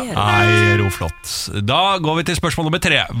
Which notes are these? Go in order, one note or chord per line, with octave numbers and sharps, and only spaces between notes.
F4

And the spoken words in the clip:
Aeroflot. Aeroflot. Da går vi til spørsmål nummer tre.